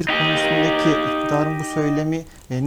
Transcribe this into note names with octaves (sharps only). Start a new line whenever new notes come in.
D#4 G4